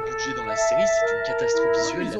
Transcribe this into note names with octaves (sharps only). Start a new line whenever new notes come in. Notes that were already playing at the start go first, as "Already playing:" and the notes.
Already playing: A4
A5
E5
A5
A#4
A#4
E4
E4